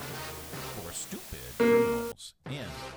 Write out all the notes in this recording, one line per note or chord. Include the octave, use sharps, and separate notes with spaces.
A#3